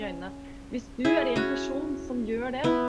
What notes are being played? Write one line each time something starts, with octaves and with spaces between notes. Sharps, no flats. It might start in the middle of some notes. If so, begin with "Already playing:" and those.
Already playing: C#4
E4 G#4
C#4 F#4
B3 E4